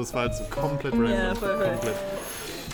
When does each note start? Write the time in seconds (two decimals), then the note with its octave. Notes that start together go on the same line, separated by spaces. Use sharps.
0.13 D#5
0.57 C#3
0.92 A#3
1.45 D5
1.65 E3
1.77 G3